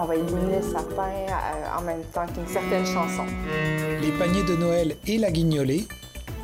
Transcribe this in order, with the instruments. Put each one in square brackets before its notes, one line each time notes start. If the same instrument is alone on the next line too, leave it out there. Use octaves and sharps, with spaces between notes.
[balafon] E3 F#3 F4 A#4
F#3 E4 A#4 B4 D5
A3 G#4 G5
C4 F4
B4
E4 G4 B4 D5
[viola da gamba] F#3
D#3
D4